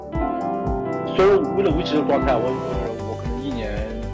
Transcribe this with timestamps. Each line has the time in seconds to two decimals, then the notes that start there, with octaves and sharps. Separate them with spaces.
0.12 E4
0.21 C4 F4
0.42 G3
0.64 C3
0.84 E3 E4
1.06 C4
1.27 G3
1.48 C3
1.70 E3
1.90 C4
2.11 G3 E4
2.34 C3
2.54 E3